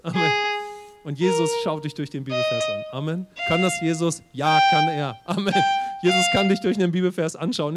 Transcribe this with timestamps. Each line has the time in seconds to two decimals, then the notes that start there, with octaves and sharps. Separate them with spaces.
0.15 G#4
1.23 A#4
2.31 D#5
3.38 F5
4.45 G5
5.52 G5
6.07 F5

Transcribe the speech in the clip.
Amen. Und Jesus schaut dich durch den Bibelvers an. Amen. Kann das Jesus? Ja, kann er. Amen. Jesus kann dich durch den Bibelvers anschauen.